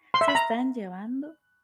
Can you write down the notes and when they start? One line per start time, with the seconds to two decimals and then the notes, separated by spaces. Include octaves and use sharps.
0.14 C6
0.21 E5
0.28 B5
0.35 A#5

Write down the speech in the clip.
se están llevando